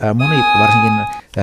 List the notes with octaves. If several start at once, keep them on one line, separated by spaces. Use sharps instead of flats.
G#5 D#6